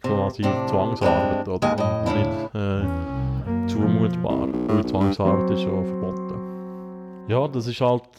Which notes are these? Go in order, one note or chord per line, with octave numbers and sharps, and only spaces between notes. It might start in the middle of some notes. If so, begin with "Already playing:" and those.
C3
A2 C3 D4
G2 G#3 C4 D4
D#2 G#3 D#5 G#5
A2 D#5
A2 C#3 D4 E4
E2 C#4
C2
F#2 A#3
B2 F3
C2
B1
A2
B1
G2
F#3 C4 C6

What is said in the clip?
quasi Zwangsarbeit, oder? Und Mhm. nicht äh, zumutbar, weil Zwangsarbeit ist schon verboten. Ja, das ist halt,